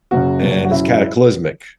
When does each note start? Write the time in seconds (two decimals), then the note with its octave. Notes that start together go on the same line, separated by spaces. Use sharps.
0.11 F#1 F#2 C#3 F#4
0.42 F#1 F#2 C#3
0.65 F#4
0.71 F#2 C#3 F#3 C#4 E4